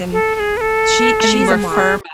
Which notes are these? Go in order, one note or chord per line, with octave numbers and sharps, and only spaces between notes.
A4
A4
G#4
B4
A4
G#4
G#4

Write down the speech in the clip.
and she i mean she's we're a mom. fur